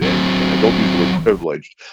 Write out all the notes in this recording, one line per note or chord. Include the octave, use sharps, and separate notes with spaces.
F#3 C4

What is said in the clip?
And and I don't use the word privileged